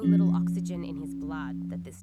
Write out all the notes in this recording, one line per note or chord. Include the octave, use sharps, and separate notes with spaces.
F3 C#4